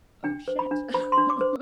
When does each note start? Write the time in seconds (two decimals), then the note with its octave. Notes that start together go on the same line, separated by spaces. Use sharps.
0.24 D4 G5
0.48 C5
0.59 B5
0.71 D4
0.94 C5 B5
1.12 C6
1.18 D4
1.30 D6
1.41 C5